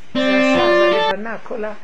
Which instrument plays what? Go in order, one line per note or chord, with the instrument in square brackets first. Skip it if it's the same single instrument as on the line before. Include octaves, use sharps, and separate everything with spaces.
[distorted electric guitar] C4 [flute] D5
[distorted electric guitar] F4
A4